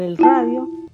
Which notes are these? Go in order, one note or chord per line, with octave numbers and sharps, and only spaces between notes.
E4 F4 A5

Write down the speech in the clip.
el radio,